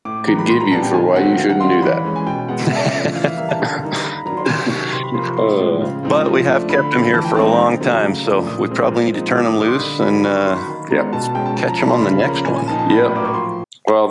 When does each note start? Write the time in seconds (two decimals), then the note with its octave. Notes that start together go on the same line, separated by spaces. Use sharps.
0.05 A2 D6
0.27 E3 G#3 A#5
0.38 B5
0.49 A#2 C6
0.60 A#5
0.71 G3 B3 D4 A5
0.82 G5
0.94 D#3 G#5
1.16 F#3 A3 C4 F#5
1.38 D#3 F5
1.49 F#5
1.60 G3 C4 C6
1.71 C6
1.82 E3 B5
2.05 G#3 C#4
2.16 G#5
2.27 B2 G5
2.48 G#3 B3 F#5
2.71 C#3 E5
2.93 F3 A3 D4
3.15 E3 F5
3.26 E5
3.37 G3 A#3 E5
3.49 A5
3.59 D3
3.82 G3 A#3 D#4
4.03 D#3 B5
4.15 A#5
4.26 F#3 A#3 D4 A#5
4.37 C6
4.48 C3 C6
4.70 D#3 F#3 C#6
4.92 C3 C6
5.03 B5
5.14 F3 A#3 C6
5.26 C#6
5.37 A2 C6
5.59 F3 G#3
5.81 C#3
6.03 F3 G#3 C4 D#4
6.25 F3
6.47 A3 D4
6.69 D3 B5
6.92 F3 A3
7.14 E3 A5
7.25 G5
7.36 G#3 C4 D#4 A5
7.47 A#5
7.58 D3
7.81 F#3 A3
8.03 C#3
8.24 F3 A3 D4
8.47 A#2 D#6
8.69 F3 G#3 C4
8.91 A#2
9.13 F3 G#3 C4 D#4
9.35 D#3 D6
9.47 D#6
9.57 G3 A#3 D#4 D6
9.68 C6
9.80 D3 B5
10.02 F#3 A#3 D4 B5
10.24 D#3 C#6
10.35 C#6
10.46 F#3 A#3 C6
10.57 B5
10.68 D#3
10.90 G#3 B3 D4 A#5
11.13 B2 A5
11.24 A5
11.35 G#3 C#4 G5
11.46 A5
11.57 F3 A5
11.68 A#5
11.79 A3 D4 B5
11.90 C6
12.01 C#3 B5
12.23 F3 A#3 C#4 A#5
12.45 A#2 G#5
12.57 G#5
12.68 F3 A#3 D#4 A5
12.79 A5
12.90 A2 B5
13.12 F#3 A#3 D6
13.25 C#6
13.34 F3 C6